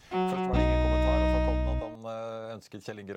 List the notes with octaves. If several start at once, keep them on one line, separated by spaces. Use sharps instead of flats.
F#3
B1 D#4